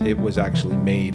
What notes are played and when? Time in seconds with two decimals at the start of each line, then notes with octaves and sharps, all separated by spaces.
0.01 D2 A3
0.18 C3 G3
0.36 D2 F3
0.53 C3 E3
0.71 C3 G3
0.88 C3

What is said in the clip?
it was actually made